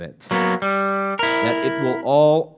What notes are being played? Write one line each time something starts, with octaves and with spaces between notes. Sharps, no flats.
F#3 A#3 B3
G3
E4 A#4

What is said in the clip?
it. That it will all